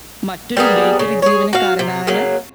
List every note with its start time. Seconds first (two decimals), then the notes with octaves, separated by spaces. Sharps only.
0.57 G3 A#3 B3 G#4
0.99 C#3
1.22 G#4 C#5
1.53 F#4 F5
1.79 C3
2.07 C#3 F#3 A#3